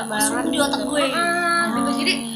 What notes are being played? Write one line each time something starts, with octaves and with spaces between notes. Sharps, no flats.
C#4
E4
B3
C#4
C#4